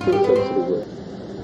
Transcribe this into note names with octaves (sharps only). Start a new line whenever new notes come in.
F4
G4
B3
C4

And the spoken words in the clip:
full sense of the word.